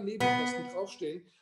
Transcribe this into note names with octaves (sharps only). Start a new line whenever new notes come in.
B3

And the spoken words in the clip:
Nebenkosten draufstehen.